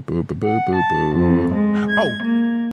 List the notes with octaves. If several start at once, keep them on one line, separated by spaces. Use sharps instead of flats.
F#5
A5
F2
G#3
G#6
A#3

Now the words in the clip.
boo boo boo boo boo. Oh,